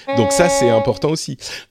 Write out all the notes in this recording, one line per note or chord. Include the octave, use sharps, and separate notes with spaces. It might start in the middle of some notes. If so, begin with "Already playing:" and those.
C#4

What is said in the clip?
Donc ça, c'est important aussi.